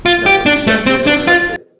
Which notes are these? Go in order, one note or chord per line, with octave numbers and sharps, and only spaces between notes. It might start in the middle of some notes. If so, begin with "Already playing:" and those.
F4
G4
D4
A3
C4
D4
F4